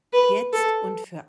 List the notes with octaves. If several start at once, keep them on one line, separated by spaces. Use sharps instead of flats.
B4
A4